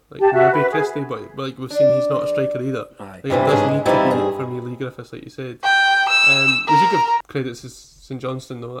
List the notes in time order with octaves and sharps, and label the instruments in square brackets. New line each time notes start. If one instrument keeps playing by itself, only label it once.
[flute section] G4 A5
F#4 E5
B4
G#4
[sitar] D4
E2
[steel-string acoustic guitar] G2 C3 E3 G3
G#2 F#3 C#4 D4 G#4
G#3
E3 F3 G3 C4 D#4 E4
G2 G#4
[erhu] G5
E6
A#4